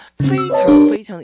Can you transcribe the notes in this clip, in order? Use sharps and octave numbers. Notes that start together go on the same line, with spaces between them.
C#3 C4
E6
B4 C#5 D#5 A5
D4 G4 A#4 B4 C#5